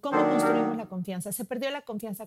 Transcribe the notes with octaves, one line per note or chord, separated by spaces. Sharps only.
D#3 F#3 A#3 D4 A4 C5
G4 A#4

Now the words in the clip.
¿Cómo construimos la confianza? Se perdió la confianza.